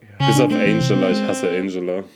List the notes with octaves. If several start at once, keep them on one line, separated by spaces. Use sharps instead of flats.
C#3 C#4
D4
A3 C4
E3
C3
B3
G#3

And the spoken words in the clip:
Bis auf Angela, ich hasse Angela.